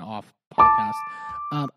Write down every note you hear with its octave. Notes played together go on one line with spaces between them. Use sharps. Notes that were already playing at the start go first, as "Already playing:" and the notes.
A5 D6